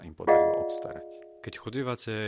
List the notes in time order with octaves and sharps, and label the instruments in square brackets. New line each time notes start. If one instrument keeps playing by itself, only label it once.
[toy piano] F4 G#4 D5 D#5 F5 F#5